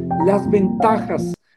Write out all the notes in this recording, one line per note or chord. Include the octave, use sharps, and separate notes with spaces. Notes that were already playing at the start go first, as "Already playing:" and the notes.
Already playing: F2 C3 F3
G5
A#5
G5
C2 A#2 F3
F5
F3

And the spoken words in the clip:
las ventajas,